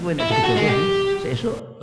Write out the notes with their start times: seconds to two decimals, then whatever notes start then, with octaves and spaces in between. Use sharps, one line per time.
0.20 E4
0.32 A4
0.44 F#4
0.56 G#3
0.68 G4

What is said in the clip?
kowe nek digedobosi sesuk